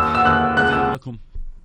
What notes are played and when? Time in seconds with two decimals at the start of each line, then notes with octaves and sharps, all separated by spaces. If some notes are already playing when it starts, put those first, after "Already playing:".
Already playing: D#2 E6
0.15 E6
0.25 D#2 F#6
0.57 C#2 F#6
0.73 E6